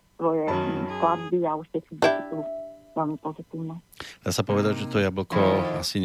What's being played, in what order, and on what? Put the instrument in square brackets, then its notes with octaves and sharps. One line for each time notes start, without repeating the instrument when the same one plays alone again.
[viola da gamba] F#2 D#3 [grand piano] F#3 A5 B5
[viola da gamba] G#4
[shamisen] D4 E4 G4 [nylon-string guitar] E5
[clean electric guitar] C3 A#3 D#4
[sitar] F2 [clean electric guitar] D#3 E4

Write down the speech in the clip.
svoje skladby a už tie feedbacky sú veľmi pozitívne. Dá sa povedať, že to jablko asi